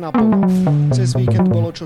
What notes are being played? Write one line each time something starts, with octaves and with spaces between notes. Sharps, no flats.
B3
A3
G3
F#3
D3
B2
B2
A2
F#3
A2